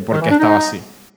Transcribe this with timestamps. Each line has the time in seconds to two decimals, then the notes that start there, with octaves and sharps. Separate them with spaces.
0.12 D#3
0.21 E3
0.30 D4
0.39 D#4